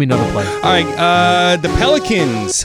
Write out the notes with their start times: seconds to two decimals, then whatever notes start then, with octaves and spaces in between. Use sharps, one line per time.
0.11 F#2 D3 F3 G#4
0.63 F2 D3 F3
1.15 G#2 F3
1.66 F2 D3 F3 F#4
2.18 A#2 F3 F#4